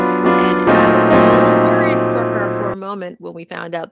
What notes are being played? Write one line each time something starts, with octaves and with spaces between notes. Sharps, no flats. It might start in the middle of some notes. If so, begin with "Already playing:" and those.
Already playing: F#3 B3 D4 F4
F#3 B3 D4 F4
A#2 F#3 A3 C4 D#4
A#2 F#3 A3 C4 D#4